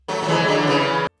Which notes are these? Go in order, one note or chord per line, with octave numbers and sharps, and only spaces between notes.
F#3 A3
F#3
E3 G#3
D3 F#3
C#3 E3